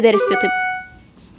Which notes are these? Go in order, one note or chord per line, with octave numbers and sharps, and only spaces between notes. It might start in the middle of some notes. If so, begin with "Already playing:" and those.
G4
B4
G4
F#5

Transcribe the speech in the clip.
درستي طب؟